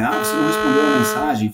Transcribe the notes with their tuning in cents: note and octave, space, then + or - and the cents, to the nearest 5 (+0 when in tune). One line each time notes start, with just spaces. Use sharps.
A3 -40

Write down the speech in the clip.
ah, você não respondeu a mensagem. Eu